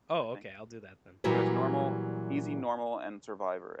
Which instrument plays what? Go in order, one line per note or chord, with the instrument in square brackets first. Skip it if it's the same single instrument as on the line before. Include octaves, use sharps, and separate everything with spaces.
[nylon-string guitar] A#2 E3 F#3 G3 B4